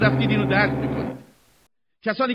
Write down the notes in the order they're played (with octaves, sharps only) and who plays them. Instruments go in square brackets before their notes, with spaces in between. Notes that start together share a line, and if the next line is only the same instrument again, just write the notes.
[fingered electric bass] D2 C3 C4 C#4